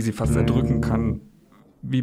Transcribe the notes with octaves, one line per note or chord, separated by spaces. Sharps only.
D2 A#2